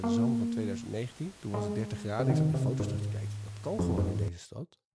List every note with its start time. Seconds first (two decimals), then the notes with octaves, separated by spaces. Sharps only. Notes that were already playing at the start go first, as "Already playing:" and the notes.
0.04 A#3
1.54 G#3
2.19 C3
2.29 D#3
2.54 C3
2.80 G#2
3.79 F2
3.98 G#2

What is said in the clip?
de zomer van 2019. Toen was het 30 graden. Ik zat die foto's terug te kijken. Dat kan gewoon in deze stad.